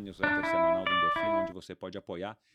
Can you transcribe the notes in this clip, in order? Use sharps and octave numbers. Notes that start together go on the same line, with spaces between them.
D4
E4
D5
E4